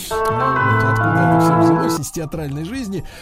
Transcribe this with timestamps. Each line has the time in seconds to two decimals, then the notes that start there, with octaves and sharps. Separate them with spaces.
0.11 A3
0.25 A3
0.40 C4
0.55 A2 B4
0.70 B4
0.85 B4
1.00 E3 F5
1.15 F5
1.31 E4
1.46 E4
1.61 E4
1.76 B4